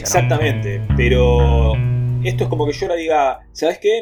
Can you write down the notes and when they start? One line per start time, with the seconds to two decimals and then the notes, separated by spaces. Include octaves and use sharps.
0.17 B2
0.41 A2
0.90 C#2
1.38 C#2
1.73 B2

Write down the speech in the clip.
Exactamente, pero esto es como que yo ahora diga, ¿sabes qué?